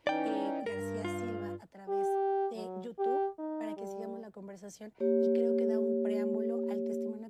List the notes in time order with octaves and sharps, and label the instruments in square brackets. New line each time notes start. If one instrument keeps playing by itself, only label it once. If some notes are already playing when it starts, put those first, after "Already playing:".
[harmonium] E3 C#4 D#4 [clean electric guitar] D5 G5
[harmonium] G2 [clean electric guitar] A#4
[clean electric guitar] F4
[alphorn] G4
F#3
G4
D#4
G3
[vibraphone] A#3 G4 C#5